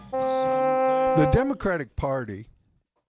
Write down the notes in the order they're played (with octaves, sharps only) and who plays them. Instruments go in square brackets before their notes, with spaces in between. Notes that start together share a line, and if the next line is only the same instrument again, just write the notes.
[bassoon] C4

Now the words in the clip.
The Democratic Party